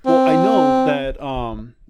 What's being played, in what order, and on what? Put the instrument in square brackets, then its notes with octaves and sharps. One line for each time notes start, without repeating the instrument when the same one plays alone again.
[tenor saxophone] C4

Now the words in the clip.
Well, I know that um